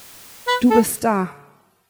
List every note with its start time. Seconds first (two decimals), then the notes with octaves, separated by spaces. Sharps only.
0.47 B4
0.71 A4